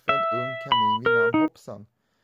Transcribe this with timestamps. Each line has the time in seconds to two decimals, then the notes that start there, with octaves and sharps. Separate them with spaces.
0.09 E5
0.72 B5
1.06 A#4
1.34 D#4